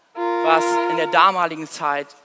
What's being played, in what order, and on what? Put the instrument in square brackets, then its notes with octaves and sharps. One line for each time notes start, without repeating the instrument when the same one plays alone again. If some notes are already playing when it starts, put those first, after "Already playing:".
[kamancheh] F4 A#4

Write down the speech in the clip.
was in der damaligen Zeit